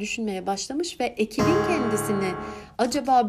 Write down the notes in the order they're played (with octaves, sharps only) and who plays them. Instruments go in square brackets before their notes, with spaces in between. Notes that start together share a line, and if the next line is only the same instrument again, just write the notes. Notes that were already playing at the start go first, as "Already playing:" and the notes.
[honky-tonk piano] D2 A2 [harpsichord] G#3